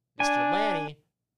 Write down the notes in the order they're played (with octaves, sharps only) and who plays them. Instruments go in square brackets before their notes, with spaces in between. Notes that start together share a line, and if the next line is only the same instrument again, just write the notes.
[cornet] D4 [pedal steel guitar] G#5